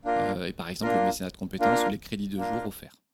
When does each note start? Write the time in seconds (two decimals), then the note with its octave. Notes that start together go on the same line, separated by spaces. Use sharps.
0.05 A#3 D4 F4 A#4
0.82 A#3 D4 F4 A#4
1.60 A#3 D4 F4 A#4
2.38 A#3 D4 F4 A#4